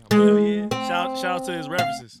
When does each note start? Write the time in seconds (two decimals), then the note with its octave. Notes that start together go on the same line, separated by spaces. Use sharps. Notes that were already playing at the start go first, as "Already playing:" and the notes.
0.11 G#3
0.71 C4
1.79 F5